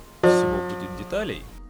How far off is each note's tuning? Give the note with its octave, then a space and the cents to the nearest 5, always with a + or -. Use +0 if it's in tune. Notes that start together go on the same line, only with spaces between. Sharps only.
F3 +45 D5 +40